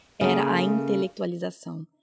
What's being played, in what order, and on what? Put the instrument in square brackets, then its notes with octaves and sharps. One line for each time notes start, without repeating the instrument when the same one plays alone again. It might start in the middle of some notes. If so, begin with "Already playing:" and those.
[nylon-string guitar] C#3 A3 A#3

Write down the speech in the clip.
era a intelectualização,